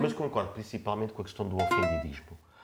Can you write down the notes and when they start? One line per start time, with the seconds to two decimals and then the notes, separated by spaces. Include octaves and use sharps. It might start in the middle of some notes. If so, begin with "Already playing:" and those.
1.59 F5
1.71 F4
1.82 E5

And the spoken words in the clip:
Mas concordo principalmente com a questão do ofendidismo